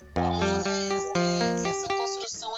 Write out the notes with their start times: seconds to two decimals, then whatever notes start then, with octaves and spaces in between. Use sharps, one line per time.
0.16 F2
0.42 G3
0.66 G3
0.91 G4
1.15 F3
1.41 A#3
1.65 G4
1.90 G4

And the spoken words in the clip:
O amor é, é essa construção